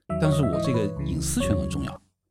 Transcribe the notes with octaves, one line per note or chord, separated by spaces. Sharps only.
E2 D#3 F#3 E5
C#5
D#5
E5
G#2 E3 D#5
C#5
B4
C#2 C#3 E3
E2 C#3 F#3 C#5